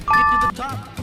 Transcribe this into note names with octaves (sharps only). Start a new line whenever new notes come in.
A5 D6 A6